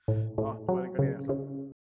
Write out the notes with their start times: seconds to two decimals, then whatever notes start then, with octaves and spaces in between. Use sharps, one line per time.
0.08 A2
0.38 A2
0.68 F#3
0.99 C#3
1.29 C#3